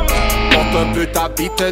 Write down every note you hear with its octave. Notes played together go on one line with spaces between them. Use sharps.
A2 G#4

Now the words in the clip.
Porte un peu ta bite,